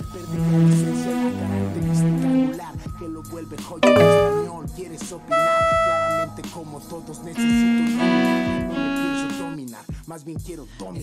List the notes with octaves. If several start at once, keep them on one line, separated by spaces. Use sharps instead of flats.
E3
B3
G2
E3
C4
B3 G4 D5 D#5
G#2 E3 G#4
E5
A#3
F#3 B3 E4
C#4